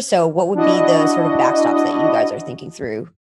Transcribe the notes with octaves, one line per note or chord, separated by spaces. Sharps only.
D4 E4 F#4 D#5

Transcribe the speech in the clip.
So what would be the sort of backstops that you guys are thinking through